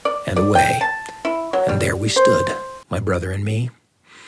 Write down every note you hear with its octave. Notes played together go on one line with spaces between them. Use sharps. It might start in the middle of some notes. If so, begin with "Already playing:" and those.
D5
D5
G5
A5
E4
F#3
G3
C5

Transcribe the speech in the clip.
and away. And there we stood, my brother and me.